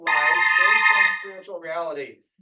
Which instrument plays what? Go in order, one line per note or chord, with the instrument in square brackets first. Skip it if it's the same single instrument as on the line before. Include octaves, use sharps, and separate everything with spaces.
[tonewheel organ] A5 A#5 C6 D#6